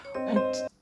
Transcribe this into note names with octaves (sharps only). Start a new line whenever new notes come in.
C#5
C4 D#5
C5 D#5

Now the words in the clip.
und